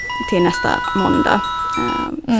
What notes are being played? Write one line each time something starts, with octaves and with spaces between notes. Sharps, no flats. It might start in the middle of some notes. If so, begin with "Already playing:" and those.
Already playing: B6
B5
B5
B5
F#6
B5
E6
B5
E6
B5
E6
E6
E6 D7
B5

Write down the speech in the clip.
till nästa måndag. Eh, mm.